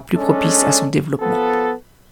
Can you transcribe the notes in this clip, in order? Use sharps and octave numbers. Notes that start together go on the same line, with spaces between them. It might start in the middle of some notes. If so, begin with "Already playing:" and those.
G#3 C#4 D4 A4
F3 B3 A4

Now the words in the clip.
plus propice à son développement.